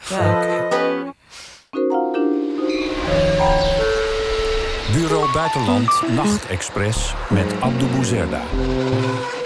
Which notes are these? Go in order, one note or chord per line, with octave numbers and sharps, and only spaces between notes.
F3 A4 B4 D#5
B3 C#4 G4 B4
C#4 D#4 F#4 A#4 C5
F4 F5 F#5 A#5
D4 E4 F4 G4 A#4
D#4 F#4 C5
E2 D#3 F3
F#5 G5 A#5 B5
G#4
C#6
A5
B3
D6
E4
G#3
D1
G#2 F#3
F#2 A#3
F1 C3
A#2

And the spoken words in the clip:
Ja. Oké. Okay. Bureau Buitenland Nachtexpress met Abdou Bouzerda.